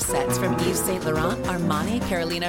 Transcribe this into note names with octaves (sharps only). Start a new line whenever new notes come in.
F#3 B4
B2
E2
A3
F#3
B2
C4 C5
F#3
G2
G2
C4
F#3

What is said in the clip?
sets from Yves Saint Laurent, Armani, Carolina